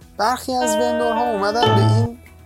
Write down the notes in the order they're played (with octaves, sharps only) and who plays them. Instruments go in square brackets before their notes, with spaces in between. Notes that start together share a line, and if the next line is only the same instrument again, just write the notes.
[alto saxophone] D#4
D4
[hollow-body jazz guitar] A2 A4